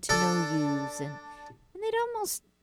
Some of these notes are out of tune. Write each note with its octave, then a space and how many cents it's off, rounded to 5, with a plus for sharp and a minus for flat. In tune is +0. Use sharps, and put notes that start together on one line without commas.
D4 +0 A4 +10